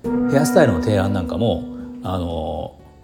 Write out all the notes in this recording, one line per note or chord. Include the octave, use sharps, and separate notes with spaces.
B3 A#4